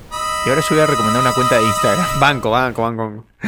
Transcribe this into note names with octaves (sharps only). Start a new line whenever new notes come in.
D#5 B5 E6